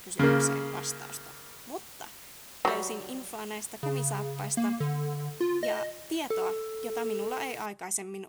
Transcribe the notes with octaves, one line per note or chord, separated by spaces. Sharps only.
C#3 A#3
F#3 G3
C#3
A#3
D3
F4
D#5
A4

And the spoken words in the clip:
kysymykseen vastausta, mutta löysin infoa näistä kumisaappaista ja tietoa, jota minulla ei aikaisemmin